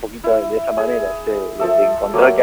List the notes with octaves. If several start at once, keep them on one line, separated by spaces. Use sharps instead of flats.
E4
G#4
F3 A4 E5
F#3 A3 A#3